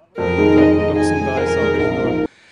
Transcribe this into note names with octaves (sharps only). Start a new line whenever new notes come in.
F2 A#4
D#3 G#3 D#4 G#4
F2 D#5
D#3 G#3 D#4 G#4
F2 G#5
D#3 G#3 D#4 G#4
F2 A#4
D#3 G#3 D#4 G#4
A#1 A#4
G#2 F3